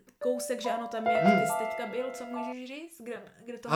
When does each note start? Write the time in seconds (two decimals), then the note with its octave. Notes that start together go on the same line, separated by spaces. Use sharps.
0.21 D5
0.64 F5 B5
1.06 B4 F5
1.15 E5
1.26 F5
1.48 E5 A5 D6
1.91 B4
2.33 E5 A5 D6